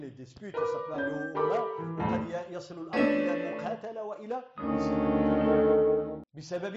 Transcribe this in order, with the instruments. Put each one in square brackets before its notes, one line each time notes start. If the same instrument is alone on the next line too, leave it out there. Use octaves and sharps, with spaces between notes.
[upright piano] A#4 B4 D6
C#4 G6
G4 A4 A#4 B5 D6
E3
D#1 F2 A2
[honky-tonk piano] A3 B3 D4 [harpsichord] C#4 E5
[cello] D2 C#4 [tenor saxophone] D#3 [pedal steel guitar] D#6
[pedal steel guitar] A4